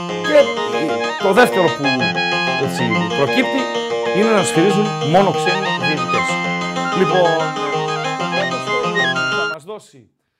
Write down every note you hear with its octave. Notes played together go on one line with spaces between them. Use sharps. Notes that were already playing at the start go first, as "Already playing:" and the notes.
Already playing: F3
G#2
D#4 G#6
C6
A#3
C6
G#3 A#5
A#2 G#5
A#2 F5
G#5
D#4
A#5
G#3 F5
A#2 G#5
A#2 A#5
D#4
C3 G#5
F2 G#5
F2 G#5
F3
C3
F2
G#5
F2 A#5
C6
F3 A#5
A#3 G#5
A#2 G#5
A#2 A#5
D#4
A#3
A#2
A#5
A#2 G#5
D#4
A#3
D#3
D#3
D#4
A#3
D#3
D#3
G#5
D#4
A#5
G#5
F3 A#5
F2 G#5
D#4 D#6
D#6
C4 C6
F3
F2
D#4
C4
F6
G#3 D#6
D#6
D#3 G#6
D#4 G#6
C4 F6
G#3 D#6
C6
D#3
A#5
D#4 G#5
F5
C4 G#5
F3 F5
G#5
C3 A#6
D#4 D#6
G#3 C6
F3 D#6
A#6
C3
G#6
D#4 F6
G#3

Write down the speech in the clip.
και ε, το δεύτερο που έτσι, προκύπτει είναι να σφυρίζουν μόνο ξένοι διαιτητές. Λοιπόν, ε, το πρώτο σχόλιο που θα μας δώσει